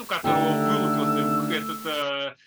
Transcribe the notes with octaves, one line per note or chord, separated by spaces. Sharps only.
D3 D#3 A3 G4 E6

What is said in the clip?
у которого вылупился этот э,